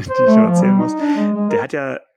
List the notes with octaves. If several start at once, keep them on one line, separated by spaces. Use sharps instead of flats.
C5
A3
F3
G3
D#4
D4
G#3
G#3
A#4